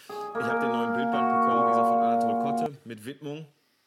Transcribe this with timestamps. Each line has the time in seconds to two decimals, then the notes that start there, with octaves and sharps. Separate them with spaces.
0.09 G#4
0.35 A#3
0.50 A#4
1.13 F#4
1.51 A#2